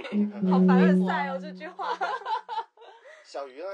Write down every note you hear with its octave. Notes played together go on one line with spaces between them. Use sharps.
G#3
F#3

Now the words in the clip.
好凡尔赛哦，这句话。小鱼呢？